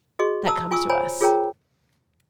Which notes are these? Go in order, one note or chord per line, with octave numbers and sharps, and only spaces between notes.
F#4 G#4 D#5 C#6
A5 A#5 D#6 E6
F4 G#5 C#6 D#6 E6
C5 C#5 G#5 A#5 B5
F4 G#4 A#4 C#5 G5 A#5